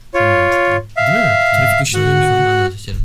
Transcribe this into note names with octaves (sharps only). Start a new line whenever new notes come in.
F4 C#5
E5 F5
F#4 F#5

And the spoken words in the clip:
Çok mantıklı. Değil mi? Trafik ışığının önünde olsam ben de öyle seçerim.